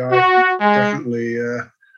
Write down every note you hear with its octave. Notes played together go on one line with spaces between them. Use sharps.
F#4
G#3